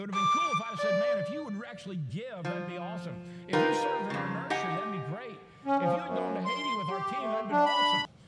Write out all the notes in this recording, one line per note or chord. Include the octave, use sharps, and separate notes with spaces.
D6
D5
F3
D#4 F4 G4 A#4 B4
F2 C#3
G4 D#5 F#5 G#5
C#4
F3
F#2
C6
G4
A3
D4
B5